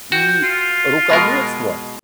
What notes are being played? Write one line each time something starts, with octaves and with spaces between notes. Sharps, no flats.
F#4 G5
F4
B2 G#3 A#4